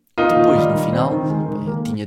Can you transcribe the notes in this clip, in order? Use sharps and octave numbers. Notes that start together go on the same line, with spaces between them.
A#3 D#4 F4
D#3
G3
D#3
C4
D#3
G#3
D#3
A#3